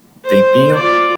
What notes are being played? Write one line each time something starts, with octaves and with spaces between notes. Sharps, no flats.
C5
F4 D5